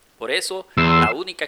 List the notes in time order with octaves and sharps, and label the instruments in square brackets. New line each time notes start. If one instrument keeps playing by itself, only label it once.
[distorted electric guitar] E2 [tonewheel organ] C6 E6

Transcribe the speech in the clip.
Por eso, la única